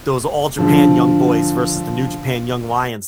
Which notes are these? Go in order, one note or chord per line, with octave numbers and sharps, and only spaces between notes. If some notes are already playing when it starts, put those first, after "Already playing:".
D3 F3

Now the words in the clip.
Those all Japan young boys versus the New Japan young lions.